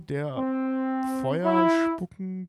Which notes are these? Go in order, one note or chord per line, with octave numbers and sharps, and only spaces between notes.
C4
E4